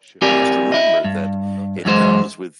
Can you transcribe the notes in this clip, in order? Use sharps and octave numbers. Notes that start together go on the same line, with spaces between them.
C4 E4 G4 A#4 D5 G#5
E4 D#5
G2
F#2 E3 G#3 C5